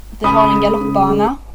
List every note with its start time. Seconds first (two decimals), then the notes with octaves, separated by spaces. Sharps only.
0.24 C#3 B5 D#6
0.52 G#3
0.81 C#3
1.09 G#3